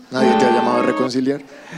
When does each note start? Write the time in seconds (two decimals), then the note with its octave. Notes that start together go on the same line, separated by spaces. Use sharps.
0.17 F#3 G#3 A3 D4 G5 A5
0.68 D#4 C#5